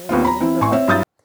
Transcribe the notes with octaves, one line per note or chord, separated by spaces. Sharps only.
D#2 B3 C4 F4
A#5 B5
E3 C4 E4
A1 G#5 C6 C#6
C4 C#5 E5
G2 F#3 E4 D#6 G6 A6